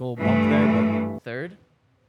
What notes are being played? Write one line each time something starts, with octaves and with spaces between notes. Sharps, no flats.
G2 E3 A3